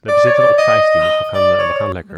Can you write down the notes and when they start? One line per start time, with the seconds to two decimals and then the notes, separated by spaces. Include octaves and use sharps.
0.08 D5
0.27 C#5
0.34 D5
0.58 D#5
1.35 D5
1.59 C#5